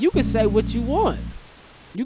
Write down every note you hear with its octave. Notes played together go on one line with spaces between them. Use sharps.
A#1 G#3 A3 C#4